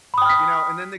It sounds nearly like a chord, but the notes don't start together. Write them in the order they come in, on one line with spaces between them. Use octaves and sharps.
B5 D#6 G5 F6 B6